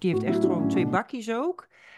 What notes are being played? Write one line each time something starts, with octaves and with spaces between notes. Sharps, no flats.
A2 F#4
F#3 E4
F#3 D4
A2 C#4
B2 D4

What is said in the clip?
Die heeft echt gewoon twee bakjes ook.